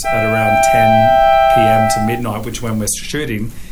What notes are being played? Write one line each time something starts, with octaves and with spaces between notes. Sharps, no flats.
E5 G5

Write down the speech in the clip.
at around 10 p.m to midnight which when we're shooting